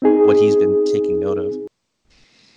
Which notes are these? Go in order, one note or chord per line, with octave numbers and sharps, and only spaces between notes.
C4 D#4 G#4